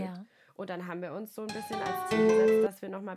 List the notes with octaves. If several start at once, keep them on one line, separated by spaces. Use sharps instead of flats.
G#5
G4
F#4
A3
C5
E5